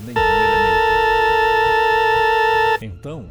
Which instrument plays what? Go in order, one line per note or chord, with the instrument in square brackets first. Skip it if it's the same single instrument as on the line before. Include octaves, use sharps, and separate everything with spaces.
[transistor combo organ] A4 A#4 A5